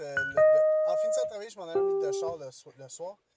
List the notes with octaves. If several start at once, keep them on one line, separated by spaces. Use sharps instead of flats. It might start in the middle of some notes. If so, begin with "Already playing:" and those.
F#6
D#5
G4